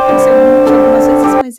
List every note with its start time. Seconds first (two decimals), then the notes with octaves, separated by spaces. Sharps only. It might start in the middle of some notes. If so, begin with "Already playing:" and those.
Already playing: C5 D5 G5
0.09 D3 G3 C4
0.65 D3 G3 C4 A4
1.23 G3 C4 G4